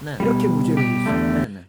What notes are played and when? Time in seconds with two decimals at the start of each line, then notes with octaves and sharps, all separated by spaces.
0.20 B2 G3
0.77 G4
1.06 E2 D3 A3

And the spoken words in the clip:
네. 이렇게 무죄를 했어요. 네, 네.